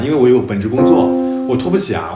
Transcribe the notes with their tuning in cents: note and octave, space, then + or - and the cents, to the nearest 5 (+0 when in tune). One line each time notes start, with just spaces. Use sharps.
C4 +0 F4 +0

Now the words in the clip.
因为我有本职工作，我拖不起啊！